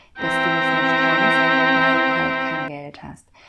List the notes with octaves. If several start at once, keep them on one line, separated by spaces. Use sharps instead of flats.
E3 C4 E5 G5 A#5 A#6